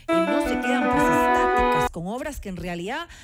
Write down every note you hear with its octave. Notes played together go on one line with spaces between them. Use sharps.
E4
D4
B3
B3
B3 D4
C#4
D4
E4
F#4
B3 G#4